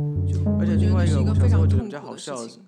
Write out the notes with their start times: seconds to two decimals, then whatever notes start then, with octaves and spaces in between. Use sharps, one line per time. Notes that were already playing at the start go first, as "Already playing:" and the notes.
Already playing: D3
0.16 F#2
0.46 G#3
0.76 F#2
1.06 D3
1.37 F#2